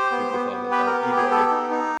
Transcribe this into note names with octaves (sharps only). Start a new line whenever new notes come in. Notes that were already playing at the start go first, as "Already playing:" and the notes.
Already playing: G4 C5
B3
B3
B3
G4 B4
A#4
B3
A#4
G4
G#4
B3 A4
D#4
D#4